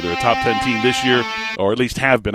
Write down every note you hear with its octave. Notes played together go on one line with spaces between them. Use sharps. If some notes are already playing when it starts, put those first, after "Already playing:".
Already playing: C4
C4
A3